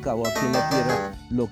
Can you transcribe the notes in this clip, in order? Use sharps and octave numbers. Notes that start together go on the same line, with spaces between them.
E5
A3 D#5
D#3 D5
D#3 D5
G2 G#4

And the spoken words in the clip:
cabo aquí en la tierra lo